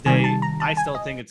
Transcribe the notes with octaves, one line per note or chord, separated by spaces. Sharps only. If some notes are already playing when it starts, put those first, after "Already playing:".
C3 D#3 G3 G#5
A5
A#5
A5
G#5
D#5